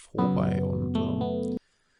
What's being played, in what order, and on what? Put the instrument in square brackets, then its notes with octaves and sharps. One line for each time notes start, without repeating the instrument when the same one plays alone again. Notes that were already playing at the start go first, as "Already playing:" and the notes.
[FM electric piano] F#2 C#3 F#3 B3
A3
B3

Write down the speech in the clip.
froh bei. Und ähm,